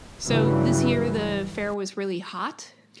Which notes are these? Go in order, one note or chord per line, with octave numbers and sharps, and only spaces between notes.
G2 C#3 E3 F#3 G3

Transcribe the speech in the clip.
So this year the fair was really hot